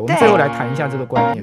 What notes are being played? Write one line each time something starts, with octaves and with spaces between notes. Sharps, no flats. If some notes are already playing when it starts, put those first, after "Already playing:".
A#2 A#3 C#4 A#4 G#5 C#6
A#2 A#3 C#4 A#4 F5 A#5